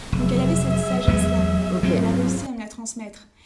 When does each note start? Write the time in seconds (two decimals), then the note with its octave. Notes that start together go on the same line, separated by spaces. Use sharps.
0.12 F1 F#3 G#4 E5
1.07 E2 G#3 B3
1.83 G#2 C#3 F3 F#3 C4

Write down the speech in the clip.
Donc elle avait cette sagesse-là, elle a réussi à me la transmettre.